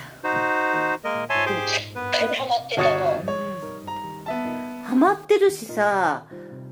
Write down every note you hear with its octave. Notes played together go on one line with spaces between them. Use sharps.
D#4 F#4 C5
G#3 A#3 A#4 D#5
C#5 E5 G#5 A5 C6
G4 G#4 C5 C6 D6
B3 B4
G1 F#4 C#5 D#6 A6 C#7
C#5
A#5
B3 E5 A5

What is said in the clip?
どっかりハマってたの。ハマってるしさ